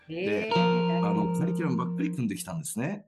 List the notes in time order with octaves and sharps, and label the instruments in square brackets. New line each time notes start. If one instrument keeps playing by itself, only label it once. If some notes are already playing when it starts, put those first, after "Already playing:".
[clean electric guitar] F3 A#4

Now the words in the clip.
であのカリキュラムばっかり組んできたんですね。